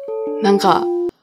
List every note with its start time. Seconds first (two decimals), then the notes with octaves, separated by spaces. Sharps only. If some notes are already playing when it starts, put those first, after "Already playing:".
Already playing: C#5
0.08 A4
0.27 D4
0.45 G5
0.64 F4
0.82 F4